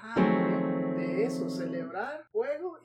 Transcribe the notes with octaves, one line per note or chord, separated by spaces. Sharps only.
D#3 F3 F#3 A3 C4 G#4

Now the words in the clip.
amplia de eso, celebrar juegos